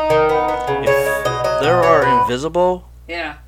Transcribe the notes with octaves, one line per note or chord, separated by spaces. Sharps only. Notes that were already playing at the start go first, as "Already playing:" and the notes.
Already playing: D#4
D#3
B3
B3
C#3
C#3 C#5
G#3
B2 D#5
F#3 D#5
B2 D#5
B2 C#5
B2 B4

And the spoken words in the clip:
if there are invisible Yeah.